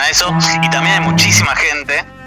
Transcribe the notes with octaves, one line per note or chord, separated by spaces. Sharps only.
E3
G#2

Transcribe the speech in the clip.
a eso. Y también hay muchísima gente